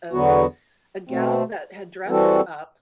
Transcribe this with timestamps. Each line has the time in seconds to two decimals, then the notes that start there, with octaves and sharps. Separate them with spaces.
0.12 E2 D3 F#3 B3 F#4
1.09 B2 A3 C4
2.06 E3 G3 C4 F#4 A4